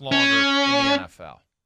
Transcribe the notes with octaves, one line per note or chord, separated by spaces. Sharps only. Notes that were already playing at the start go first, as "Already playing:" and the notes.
C#4